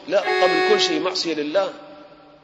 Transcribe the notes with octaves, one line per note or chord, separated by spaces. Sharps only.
F#4 G#4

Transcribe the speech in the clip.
لا قبل كل شيء معصية لله.